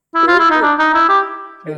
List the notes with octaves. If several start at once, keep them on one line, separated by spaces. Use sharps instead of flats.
E4
F4
E4
D#4
D4
D#4
E4
G4